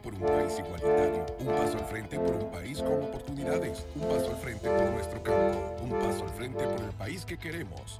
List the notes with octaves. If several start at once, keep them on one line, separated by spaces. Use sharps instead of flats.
D3 A3 F4 A4 D5
D3 A3 F4 A4 D5
D3 A3 F4 A4 D5
F2 F3 A3
F2 F3 A3
F2 F3 A3
F2 F3 A3
G3 F4 A4 D5
G3 F4 A4 D5
G3 F4 A4 D5
G3 F4 A4 D5